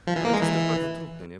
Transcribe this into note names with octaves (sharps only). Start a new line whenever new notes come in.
F3
E3
A#3
G#3
E3